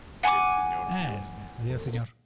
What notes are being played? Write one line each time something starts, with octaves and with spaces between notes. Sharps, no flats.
F#5 G#5 C#6 D6